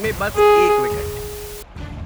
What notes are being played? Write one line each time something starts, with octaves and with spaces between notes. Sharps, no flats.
G#4